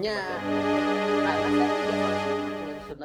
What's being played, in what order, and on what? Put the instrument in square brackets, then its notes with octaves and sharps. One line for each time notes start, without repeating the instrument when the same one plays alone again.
[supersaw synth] G2 D4 G#4 D#5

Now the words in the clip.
Nya. bahasa Indonesia. karena saya kan biasa ngomong pakai bahasa Sunda